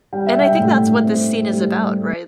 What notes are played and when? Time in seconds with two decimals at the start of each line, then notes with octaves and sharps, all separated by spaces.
0.13 G3 G5
0.27 E5
0.40 G5
0.59 A2
1.05 C4
1.51 G3
1.97 A3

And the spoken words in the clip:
and I think that's what this scene is about, right?